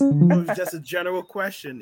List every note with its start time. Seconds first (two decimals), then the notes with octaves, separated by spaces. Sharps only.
0.01 C#4
0.11 D3
0.21 F3